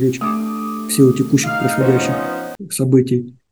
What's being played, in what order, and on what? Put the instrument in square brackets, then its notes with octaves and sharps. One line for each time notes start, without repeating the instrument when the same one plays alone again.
[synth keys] A3 D4 G4 [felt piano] D6 D#6
[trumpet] D#4 [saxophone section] F5
[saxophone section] F3 B3 C#4 [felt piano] C5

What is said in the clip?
речь в силу текущих происходящих событий.